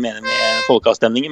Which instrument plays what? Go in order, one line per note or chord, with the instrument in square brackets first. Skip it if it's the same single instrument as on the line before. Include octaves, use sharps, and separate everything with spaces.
[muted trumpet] C5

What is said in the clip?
med, med folkeavstemninger.